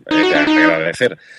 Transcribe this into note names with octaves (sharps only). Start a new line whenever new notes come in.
D#4
F#4
D4
D#4